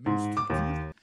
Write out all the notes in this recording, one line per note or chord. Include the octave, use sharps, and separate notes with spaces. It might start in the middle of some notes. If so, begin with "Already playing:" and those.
G#2
D6
D#2